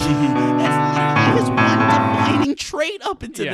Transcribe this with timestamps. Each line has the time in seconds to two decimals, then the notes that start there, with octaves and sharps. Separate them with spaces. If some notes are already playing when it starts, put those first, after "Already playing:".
Already playing: D3 E3 D4
0.35 B2
0.65 D3
0.96 D3
1.16 A2
1.26 B2 C4
1.57 A2
1.80 A2
1.88 G2
2.18 A2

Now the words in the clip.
Mm-hmm. That's literally his one defining trait up until Yeah.